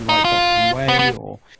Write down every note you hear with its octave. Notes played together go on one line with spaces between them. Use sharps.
D#4
F4
B3
B3